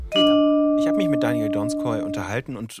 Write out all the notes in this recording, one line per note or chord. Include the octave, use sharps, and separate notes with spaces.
D4 D#5